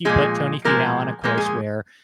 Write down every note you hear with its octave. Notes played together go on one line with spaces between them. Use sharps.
A#2 F3 G#3 G#4
A#2 F3 G#3 A#4
A#2 F3 G#3 A#4
G#4